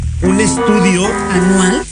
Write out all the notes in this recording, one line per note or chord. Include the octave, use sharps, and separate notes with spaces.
F2
A#3 B3 F#5
G#3 B3 G4
B3 F#4 G4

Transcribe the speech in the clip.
un estudio Anual.